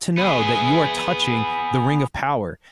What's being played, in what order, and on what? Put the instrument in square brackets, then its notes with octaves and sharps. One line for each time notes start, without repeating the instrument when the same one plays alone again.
[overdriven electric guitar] B3 G#4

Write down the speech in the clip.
to know that you are touching the ring of power.